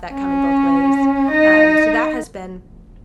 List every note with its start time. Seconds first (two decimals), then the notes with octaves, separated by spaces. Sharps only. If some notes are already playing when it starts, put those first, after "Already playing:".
0.12 C#4
1.30 D#4 D#5